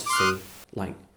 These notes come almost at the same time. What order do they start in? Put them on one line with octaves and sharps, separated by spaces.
D6 C6 F6 F#6 D#6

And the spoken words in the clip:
to see like